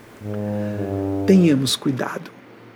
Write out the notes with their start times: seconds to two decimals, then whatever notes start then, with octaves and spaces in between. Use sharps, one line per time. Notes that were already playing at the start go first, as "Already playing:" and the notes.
0.21 G#2
0.76 G2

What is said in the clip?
tenhamos cuidado.